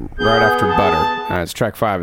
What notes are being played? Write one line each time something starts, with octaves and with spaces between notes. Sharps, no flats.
B3 G#4 G6
A5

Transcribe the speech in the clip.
right after Butter. Uh, it's track five.